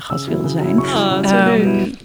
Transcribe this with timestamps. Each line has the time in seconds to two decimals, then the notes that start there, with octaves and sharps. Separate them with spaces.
0.10 C#3 E6
0.27 F#3 E4
0.44 C#3
0.61 F#3 E4
0.78 C#3 C#6
0.95 F#3 E4
1.11 C#3
1.29 F#3 E4
1.46 B2
1.62 F#3 B3 E4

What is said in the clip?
gast wilde zijn. Oh, zo leuk. Ehm,